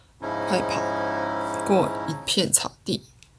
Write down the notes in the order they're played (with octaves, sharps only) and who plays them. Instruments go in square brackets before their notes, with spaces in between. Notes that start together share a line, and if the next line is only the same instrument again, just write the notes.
[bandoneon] G#2 C#3 F3 C#4 D#4 E4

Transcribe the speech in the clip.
快跑过一片草地，